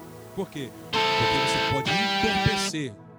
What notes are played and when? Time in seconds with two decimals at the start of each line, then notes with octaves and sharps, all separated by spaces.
0.94 E4 A4 C5
1.87 G3 G5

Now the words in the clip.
Por quê? Porque você pode entorpecer